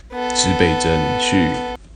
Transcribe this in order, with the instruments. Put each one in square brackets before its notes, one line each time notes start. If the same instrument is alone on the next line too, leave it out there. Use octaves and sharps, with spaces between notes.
[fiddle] B3 A4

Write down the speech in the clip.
指北针去